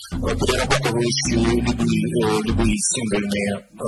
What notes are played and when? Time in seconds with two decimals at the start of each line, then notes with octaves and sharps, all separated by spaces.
0.12 D#1 F2
0.66 C#3
1.25 B1
1.82 E3 D#4
2.49 F1 G2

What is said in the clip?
перерабатывающую любые, любые символьные